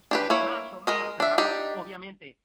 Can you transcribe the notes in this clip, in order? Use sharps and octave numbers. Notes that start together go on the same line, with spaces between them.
D4 G4 B4
A#3 E4 C#5
G#3 A#4 D#5
D4 E5
D4 D#4 G4